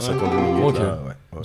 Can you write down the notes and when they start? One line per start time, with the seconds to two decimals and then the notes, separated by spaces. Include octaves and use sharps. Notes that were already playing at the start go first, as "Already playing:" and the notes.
0.13 G4
0.19 A4
0.25 B3
0.32 G4
0.38 F4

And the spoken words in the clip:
52 minutes. Ok. Là, ouais, ouais.